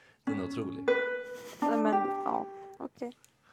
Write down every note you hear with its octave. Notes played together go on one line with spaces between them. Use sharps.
C#4
B4
D4
G4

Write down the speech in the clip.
Den är otrolig. Men ja, okej.